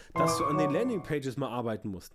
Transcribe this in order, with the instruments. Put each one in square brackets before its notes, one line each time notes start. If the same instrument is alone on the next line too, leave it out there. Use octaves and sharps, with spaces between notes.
[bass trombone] E3 [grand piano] C6
[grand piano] D6
C#6
[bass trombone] F#3